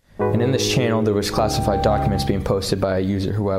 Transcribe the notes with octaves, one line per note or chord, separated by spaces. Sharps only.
G#2 G#3 F#4 B4
C#2 G5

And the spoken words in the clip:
And in this channel, there was classified documents being posted by a user who I